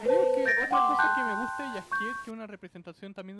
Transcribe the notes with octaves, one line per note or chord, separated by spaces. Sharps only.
B4 C5 A5
G6 A6 A#6 D7
F#5 G5 C6 D6
G5 A5 C6 F#6 G6
C#6 G6